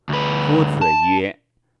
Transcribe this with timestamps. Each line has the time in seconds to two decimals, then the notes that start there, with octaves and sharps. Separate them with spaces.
0.09 D2 B4
0.81 A5